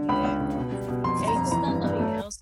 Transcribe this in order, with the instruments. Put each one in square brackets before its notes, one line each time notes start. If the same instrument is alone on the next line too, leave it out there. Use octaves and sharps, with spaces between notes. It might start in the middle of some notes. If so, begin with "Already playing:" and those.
Already playing: [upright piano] D3
C#2 B5
C#2
C#3
B2
G3
B2
F2 C6
G1
A#5
F2
E3 A#5
G2
G2
A3